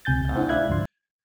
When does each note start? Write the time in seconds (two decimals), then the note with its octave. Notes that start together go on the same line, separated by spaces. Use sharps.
0.05 C#2 C3 G#5 G6 A6
0.21 C#2
0.34 D4 E4 C5 F#5
0.49 D5 E5 F5 B5 F#6 G#6
0.68 D2 G#2 D3 F3 C6